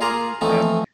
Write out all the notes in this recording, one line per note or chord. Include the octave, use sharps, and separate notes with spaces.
F4 G#4 A#4 A#5 C6 D6
E3 F3 A3 C4 D#4